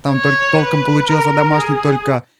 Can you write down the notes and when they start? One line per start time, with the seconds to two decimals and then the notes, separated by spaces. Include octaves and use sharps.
0.11 C#5
0.59 B4
1.08 A#4
1.57 G#4